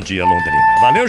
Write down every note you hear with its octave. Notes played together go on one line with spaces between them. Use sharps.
A5